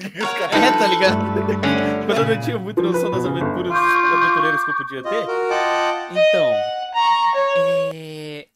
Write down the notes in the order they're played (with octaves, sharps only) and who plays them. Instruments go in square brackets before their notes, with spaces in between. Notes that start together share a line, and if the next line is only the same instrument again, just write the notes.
[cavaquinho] A#4 C#5 F#5
[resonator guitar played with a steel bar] F3 D#4 [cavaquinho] A4 B4
[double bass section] G2 G3 A3
[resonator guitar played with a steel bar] D3 C#4
[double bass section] A#2 [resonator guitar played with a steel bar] C#3
[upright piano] F3
B4
B2
C#3
G1
[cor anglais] F4 [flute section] C#6 D6 G6
[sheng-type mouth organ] F4 D#5
F#4 A#4
F4 D#5 F#5 G5 A5 D6
[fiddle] D#5
F#5
A#5 C#6
C#5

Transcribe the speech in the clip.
que os caras É, tá ligado? Quando eu não tinha muita noção das aventuras aventureiras que eu podia ter. Então, é...